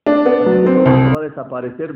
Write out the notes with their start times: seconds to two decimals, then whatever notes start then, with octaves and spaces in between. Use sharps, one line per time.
0.06 D4
0.26 B3
0.46 F#3
0.66 C4
0.85 C2